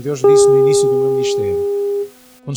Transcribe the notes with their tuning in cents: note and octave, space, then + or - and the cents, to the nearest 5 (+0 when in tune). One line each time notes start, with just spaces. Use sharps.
G#4 -45